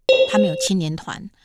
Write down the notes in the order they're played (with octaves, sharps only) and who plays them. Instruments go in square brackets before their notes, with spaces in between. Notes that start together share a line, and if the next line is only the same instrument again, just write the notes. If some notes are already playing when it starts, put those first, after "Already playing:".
[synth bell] C5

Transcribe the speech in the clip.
他们有青年团，